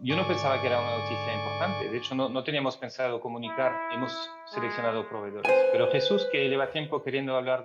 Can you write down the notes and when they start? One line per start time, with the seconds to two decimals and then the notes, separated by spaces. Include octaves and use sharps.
0.10 G#2 D3 D5 G#5 C#6
3.43 E4
4.53 G#3
5.45 B4 C5 G#5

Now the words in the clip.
yo no pensaba que era una noticia importante. De hecho, no, no, teníamos pensado comunicar, hemos seleccionado proveedores. Pero Jesús, que lleva tiempo queriendo hablar